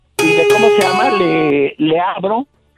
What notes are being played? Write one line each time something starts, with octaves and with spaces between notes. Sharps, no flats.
G#4
G#4
F#4